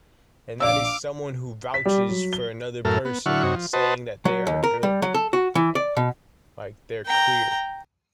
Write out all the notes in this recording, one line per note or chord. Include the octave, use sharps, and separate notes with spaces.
A#1 D5 F5 D6 E6
B6
G3
F#3
G7
F#2 A2 A4 A#4 F6
B3
D3 F#3 E4 F#5 C#6 F6
F#2 C3 D#4 F#4 C#5
F3
F#4 B4 C5 D#5 A5
F#3
D#2
A#4
G3
F#3
A4
F#4
E3
D5
B2
G5 A#5